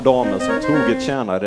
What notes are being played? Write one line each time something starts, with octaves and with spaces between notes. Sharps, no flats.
C4 D#4
C4 D#5
A#4 C#5
D#4
C5
C4 A#4 C#5
C4